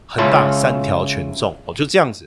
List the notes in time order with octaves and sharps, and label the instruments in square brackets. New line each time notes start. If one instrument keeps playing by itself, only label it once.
[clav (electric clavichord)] C#2 C#3 C#4 E4 F4 A5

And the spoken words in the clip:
恒大三条全中哦，就这样子。